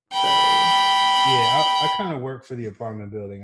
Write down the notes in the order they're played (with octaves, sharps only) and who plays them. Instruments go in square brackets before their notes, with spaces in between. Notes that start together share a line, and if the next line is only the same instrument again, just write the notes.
[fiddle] G5 B5